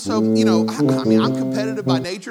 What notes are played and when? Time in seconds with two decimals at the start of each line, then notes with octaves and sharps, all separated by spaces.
0.06 G2
0.12 A2
0.79 D3
0.85 C3
1.05 A2
1.23 C3
1.86 C3